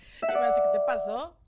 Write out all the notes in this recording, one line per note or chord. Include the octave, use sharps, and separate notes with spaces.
E5
F#5
D5